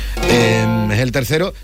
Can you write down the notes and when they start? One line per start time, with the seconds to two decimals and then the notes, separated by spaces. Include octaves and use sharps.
0.17 A2
0.23 F3
0.29 E2
0.34 A2
0.40 F3